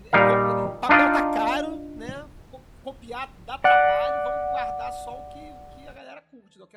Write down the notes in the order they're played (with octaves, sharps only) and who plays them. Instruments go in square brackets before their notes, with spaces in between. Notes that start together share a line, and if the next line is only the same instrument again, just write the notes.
[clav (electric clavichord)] A#2 G3 D#4 A#4 F5
D4 D#4 F4 D5 D#5
[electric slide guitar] D5 F#5